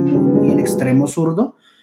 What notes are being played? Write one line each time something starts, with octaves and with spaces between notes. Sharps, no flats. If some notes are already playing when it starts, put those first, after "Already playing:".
Already playing: F3
D#3 G3
B3
F3 G#3
F3 G#3
G3 B3
G3 B3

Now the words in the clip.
muy, muy en extremo zurdo